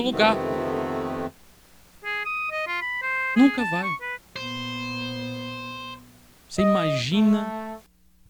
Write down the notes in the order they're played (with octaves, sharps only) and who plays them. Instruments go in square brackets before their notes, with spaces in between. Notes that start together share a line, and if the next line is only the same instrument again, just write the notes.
[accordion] F2 C3 D#3 A3 B3 C4
[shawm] G#4
D#6
D#5
F4
B5
C5
G#4
A5
C#6
B4
[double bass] A#2 B3 [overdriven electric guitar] C5
[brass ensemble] D#5
A3